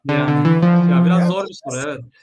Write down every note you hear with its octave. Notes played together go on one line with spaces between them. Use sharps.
D3
D3
E3
F3